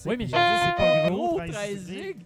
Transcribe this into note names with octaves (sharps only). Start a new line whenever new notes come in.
F4
D#5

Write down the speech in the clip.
Oui, mais je veux euh, dire, c'est pas pas gros, gros, 13 13 gigs.